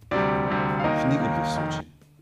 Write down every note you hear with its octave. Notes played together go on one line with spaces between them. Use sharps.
D2 C3 G3 D5
D2 C3 G3
F5
D#2 D#3 A#3 D#5
D#2 D#3 A#3
F1 D#3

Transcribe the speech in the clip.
В никакъв случай.